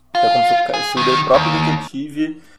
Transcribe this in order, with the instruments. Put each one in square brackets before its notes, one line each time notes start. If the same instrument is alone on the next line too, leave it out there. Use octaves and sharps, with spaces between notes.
[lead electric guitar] F4
G#4
D#3 F#3
D#2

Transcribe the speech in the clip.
É como se o, se o próprio detetive